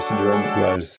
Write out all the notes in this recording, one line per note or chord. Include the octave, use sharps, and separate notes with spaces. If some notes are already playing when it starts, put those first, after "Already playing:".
Already playing: D4 F#4 A4 C#5 F#5
G3
G#3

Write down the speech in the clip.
CD-ROM was